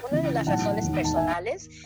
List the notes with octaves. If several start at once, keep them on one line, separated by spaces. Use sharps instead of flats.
C#2 C#3 E3
B1 A2 E3 F#5 A5
E1 D#2 D#3
A5
D#3 E5 G#5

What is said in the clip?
Una de las razones personales